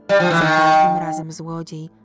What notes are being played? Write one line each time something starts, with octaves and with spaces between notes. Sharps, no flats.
G3
F3
E3
D#3